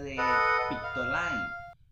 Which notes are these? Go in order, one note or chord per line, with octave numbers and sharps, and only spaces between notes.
A4 B4 D#5 F#5
F5